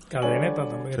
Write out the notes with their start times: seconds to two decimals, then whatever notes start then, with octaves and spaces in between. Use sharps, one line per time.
0.22 D3 G3 C#5 D5 G#5 F#7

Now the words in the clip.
Cadeneta también.